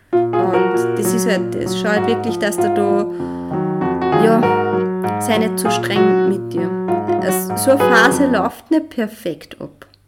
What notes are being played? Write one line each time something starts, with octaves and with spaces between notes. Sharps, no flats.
A#2 F4
F4 G#4
F3
F#4 A#4
A#2
F#3
A#2
F#3
G#2 F#4
F3
G#2 F4
F3
F2
D#3 F#3
F2 F#4
F#4
D#3 F#3 F4 G#4
G#2 F#4 A#4
F#3
G#2
F#3
A#2 F4 G#4
F#3 F#4
A#2
F#3
G#2 F4
F4
F#3
F#4
G#2
F#3 G#4 B4
F2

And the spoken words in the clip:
Und das ist halt das. Schau halt wirklich, dass du da, ja, sei nicht zu streng mit dir. So eine Phase läuft nicht perfekt ab.